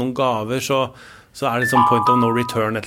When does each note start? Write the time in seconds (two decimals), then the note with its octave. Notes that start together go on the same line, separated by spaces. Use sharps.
1.62 A6
1.75 G#5 A5 B5 C6 D6
2.06 B5 D#6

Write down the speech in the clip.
noen gaver, så så er det liksom point of no return et